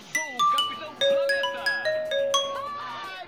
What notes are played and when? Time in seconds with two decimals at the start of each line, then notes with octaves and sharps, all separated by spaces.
0.15 B6
0.39 D6
0.58 F#7
1.01 C#5
1.29 G#6
1.43 B5
1.66 G#6
1.85 D#5
2.11 C#5
2.34 C#6